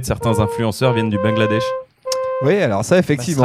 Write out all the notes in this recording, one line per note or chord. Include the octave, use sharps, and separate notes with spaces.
A#4
A#4
C5
C5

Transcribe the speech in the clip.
de certains influenceurs viennent du Bangladesh. Oui, alors ça, Bah, ce effectivement.